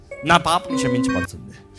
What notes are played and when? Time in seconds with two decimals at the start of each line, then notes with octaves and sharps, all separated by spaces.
0.11 C#5
0.70 C4 B4
1.08 C#6 G6 A#6 D#7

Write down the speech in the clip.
నా పాపం క్షమించబడుతుంది.